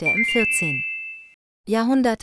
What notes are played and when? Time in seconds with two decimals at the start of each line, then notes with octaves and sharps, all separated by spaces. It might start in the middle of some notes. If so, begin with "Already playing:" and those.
0.06 D7
0.17 C7
0.28 F7
0.39 E7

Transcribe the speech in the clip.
der im 14. Jahrhundert